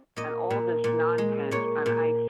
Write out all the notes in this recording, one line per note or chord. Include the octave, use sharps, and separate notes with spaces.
A#2 D#5
A#2
A#2
G#3
A#2 C#5
A#2